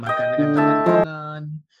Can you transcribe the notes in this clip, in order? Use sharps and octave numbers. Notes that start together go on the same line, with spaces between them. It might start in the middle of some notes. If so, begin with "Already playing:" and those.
D#5 G5
D3
A2 E5 A5
F3 G#3 C5